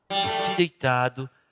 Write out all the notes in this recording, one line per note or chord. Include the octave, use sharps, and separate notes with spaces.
G3
A3
G3